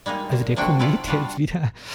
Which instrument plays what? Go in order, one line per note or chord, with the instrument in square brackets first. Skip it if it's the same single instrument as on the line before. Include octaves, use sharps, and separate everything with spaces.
[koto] G3 G#3 A#3 D#4
A#2 A#3
C3 A#3 C4 D4 F#4 G5
C4 E4 F4 A4 D5
G3 D4 F4 F#4